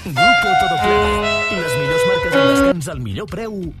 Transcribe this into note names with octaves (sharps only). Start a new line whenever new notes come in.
F5
F#5
G#3
E5
B4
B4
C#4